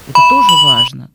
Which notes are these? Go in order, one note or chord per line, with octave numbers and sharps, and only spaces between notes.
B5
F#7